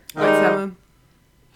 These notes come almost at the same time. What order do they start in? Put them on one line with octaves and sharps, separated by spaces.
D#3 G#3 G3 D#4